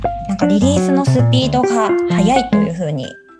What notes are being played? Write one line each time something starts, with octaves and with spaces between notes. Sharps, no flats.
F5
D4
F#2
F#3
C3
A#2
D2
G4
F4
F3
F#5
G#3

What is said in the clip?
なんかリリースのスピードが速いというふうに